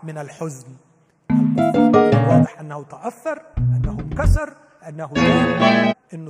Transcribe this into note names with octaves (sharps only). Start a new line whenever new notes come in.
D#3 A3 B3
E4 F5
A#3 D4 B4 F5
G#4 A#4 D#5 F#5 D6
A#2 C#3 A#3
D#3 B3 D#5
B2
G#3
D#3
D#2
F1
E2 A#2 E3 G#4 C#5 A6
A#2 G#3 E4 C#5 D5 E5 G5